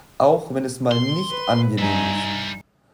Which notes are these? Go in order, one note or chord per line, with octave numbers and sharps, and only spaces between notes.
C6
B4
G2 G3 D#4 E5 G#5